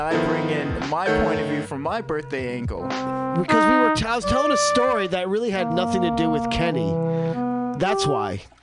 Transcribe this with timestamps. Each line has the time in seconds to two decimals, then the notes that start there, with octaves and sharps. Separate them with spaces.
0.11 D#3 F3 B3 D#4 E4 A4
1.06 D#3 A3 A4 C#5 F#5 G6
2.79 C4
3.49 D#4
4.24 D5
5.56 A#3
6.72 E3
7.34 B3
7.83 G4